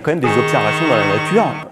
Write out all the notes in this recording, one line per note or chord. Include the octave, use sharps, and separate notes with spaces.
D#3 G#4 C#6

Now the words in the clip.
quand même des observations dans la nature